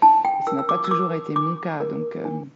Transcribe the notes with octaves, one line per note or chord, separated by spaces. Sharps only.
D4 A5
G5
A#4 E6
E6
D6
E6
A#4 D6
D4 D6
A#4
D4